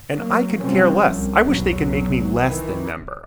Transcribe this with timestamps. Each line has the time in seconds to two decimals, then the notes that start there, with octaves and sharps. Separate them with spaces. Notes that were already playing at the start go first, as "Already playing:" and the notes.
0.15 F#3 A#3
0.60 C3 F3 G3 C4 C#4
1.13 C2
1.46 B1 E2 F#3
2.39 D#3 E3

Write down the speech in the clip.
And I could care less. I wish they could make me less than member.